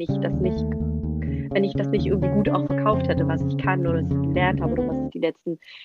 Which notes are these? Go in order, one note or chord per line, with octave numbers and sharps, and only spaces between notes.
C#3 G3
D#2
A3
D#2
D#2
D#2
C#3
C#3
C#3
D#2
C#3 C#4
C#3 D4
C#3 C#4
F2 C4
C#3
C#3
C#3
F2
C#3
D2
D2
A#3
D2 B3
C4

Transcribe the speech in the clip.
ich das nicht wenn ich das nicht irgendwie gut auch verkauft hätte, was ich kann oder was ich gelernt habe oder was ich die letzten